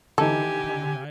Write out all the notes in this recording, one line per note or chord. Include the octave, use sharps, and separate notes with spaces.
D3 E3 D#4 G4 A4 G#5